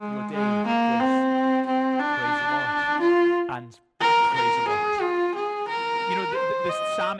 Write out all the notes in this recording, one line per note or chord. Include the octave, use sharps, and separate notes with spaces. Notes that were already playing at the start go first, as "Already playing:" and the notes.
Already playing: G#3
G#3
A#3
C4
C4
D4
F4
A#4
A#4
G#4
F4
G#4
A#4
C5
D#5